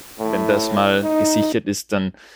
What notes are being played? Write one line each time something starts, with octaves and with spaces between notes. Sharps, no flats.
A2
D#4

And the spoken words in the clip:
wenn das mal gesichert ist, dann